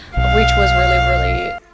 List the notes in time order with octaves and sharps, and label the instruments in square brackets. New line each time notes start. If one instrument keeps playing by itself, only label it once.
[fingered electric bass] B1 [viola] F5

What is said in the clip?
which was really, really